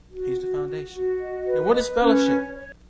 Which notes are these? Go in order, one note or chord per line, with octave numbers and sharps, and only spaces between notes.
F#4
F#4
F#4
F#4
D#5
B4
B4
C#4
C#5
C#5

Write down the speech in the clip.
He's the foundation. And what is fellowship?